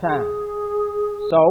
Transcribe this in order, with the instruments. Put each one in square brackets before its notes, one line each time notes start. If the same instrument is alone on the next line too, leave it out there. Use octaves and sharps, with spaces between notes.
[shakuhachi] G#4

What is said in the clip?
time. So